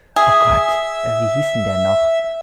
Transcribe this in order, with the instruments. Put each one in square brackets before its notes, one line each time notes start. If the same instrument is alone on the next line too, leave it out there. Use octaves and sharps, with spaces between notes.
[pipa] G#4 [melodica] E5